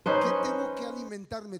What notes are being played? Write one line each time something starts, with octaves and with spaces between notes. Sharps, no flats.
C#4 D#4 B4 C5